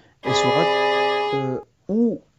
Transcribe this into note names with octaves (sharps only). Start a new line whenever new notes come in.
C3 G#4 D5 B5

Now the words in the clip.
et sourates euh, où